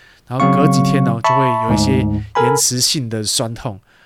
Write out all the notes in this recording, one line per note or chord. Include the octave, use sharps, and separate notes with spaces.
C#3 F#3 C4 F5 C#6
E5 A5 B5 C#6
D2 G#2
A4 A#4 G#5 B5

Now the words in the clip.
然后隔几天呢，就会有一些延迟性的酸痛，